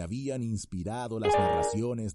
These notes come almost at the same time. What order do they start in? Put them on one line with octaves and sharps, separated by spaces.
G#4 G#5 D5 A#4